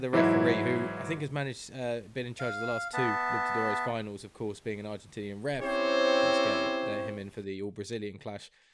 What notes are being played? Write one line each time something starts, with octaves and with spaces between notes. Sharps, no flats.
G#2 E3 F#3 E4
F5
B3 E5 A5
C4 C#4 E4 G4 C5 C#5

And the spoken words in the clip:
the referee, who I think has managed uh, been in charge of the last two Libertadores finals, of course, being an Argentinian ref. Let's get him in for the all Brazilian clash.